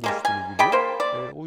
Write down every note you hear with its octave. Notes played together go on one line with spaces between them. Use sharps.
G3 G#3 A#3
G#5
G#4 D5 G5 B5
A#3 C5
D5